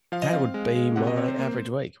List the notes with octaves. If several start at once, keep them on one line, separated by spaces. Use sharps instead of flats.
F3 F5
D#5
C4 F5
G#3
G#3
C3 F#5
D#5
C4 C#5
C5
A#3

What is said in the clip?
that would be my average week.